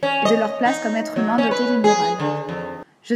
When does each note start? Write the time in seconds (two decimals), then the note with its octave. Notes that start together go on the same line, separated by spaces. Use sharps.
0.03 C#4
0.25 D#5
0.66 D#4
1.16 F#3
1.38 C#4
1.51 B4
1.84 G#4
2.20 D3
2.49 F2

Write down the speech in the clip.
et de leur place comme être humain doté d'une morale. Je